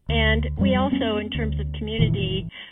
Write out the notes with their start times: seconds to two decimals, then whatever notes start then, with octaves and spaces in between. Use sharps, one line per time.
0.09 D2
0.59 F2 G3
0.92 B3 C#4
1.35 D2
1.99 F#1 A#2 D#3 E3